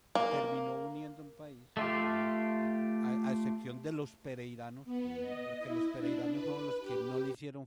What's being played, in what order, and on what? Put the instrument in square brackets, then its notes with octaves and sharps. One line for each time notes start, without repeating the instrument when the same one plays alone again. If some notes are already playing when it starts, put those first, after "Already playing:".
[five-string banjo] A#3
[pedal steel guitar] A3 F4 G4
[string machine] B3
D#5
E4
D4
B4
G4